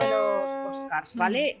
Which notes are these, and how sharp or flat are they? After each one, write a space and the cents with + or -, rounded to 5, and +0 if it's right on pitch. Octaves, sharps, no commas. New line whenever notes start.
C#4 -30